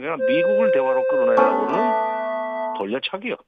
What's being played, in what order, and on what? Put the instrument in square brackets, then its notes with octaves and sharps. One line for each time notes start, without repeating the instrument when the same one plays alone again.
[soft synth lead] C5
[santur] A3 B3 C#4
[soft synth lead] E5 [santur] A5 D6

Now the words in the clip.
게 아니라 미국을 대화로 끌어내려고 그러는 돌려차기요.